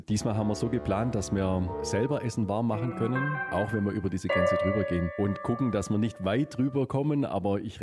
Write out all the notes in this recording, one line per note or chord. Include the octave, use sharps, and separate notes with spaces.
D2
A4 A#4 A#5
E3
F#3
C5
G5
D3
C#5 D5 B6 F7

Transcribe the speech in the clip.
Diesmal haben wir so geplant, dass wir selber Essen warm machen können, auch wenn wir über diese Grenze drüber gehen und gucken, dass wir nicht weit drüber kommen, aber ich